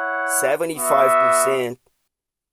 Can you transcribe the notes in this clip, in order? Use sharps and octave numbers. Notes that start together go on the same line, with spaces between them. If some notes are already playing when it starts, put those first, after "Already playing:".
Already playing: E4 C#5 F#5
B3 F#4 E5